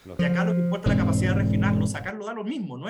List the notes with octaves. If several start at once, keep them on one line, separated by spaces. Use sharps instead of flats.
F3
E1 G#2 G3 C4